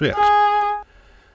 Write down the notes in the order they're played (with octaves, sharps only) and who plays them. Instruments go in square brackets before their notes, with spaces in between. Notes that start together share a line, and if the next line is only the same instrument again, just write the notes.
[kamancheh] G#4